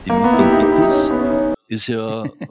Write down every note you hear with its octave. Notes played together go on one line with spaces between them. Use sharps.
A#3
B3
E4
G4
E4
D#4
G4
E4
D#4
C#4
C#4
B3
C#4
D#4